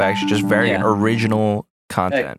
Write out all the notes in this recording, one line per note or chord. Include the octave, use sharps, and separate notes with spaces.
G3 A5
D4
G3